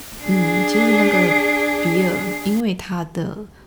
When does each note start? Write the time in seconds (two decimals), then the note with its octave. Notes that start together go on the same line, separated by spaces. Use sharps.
0.23 D4 G#4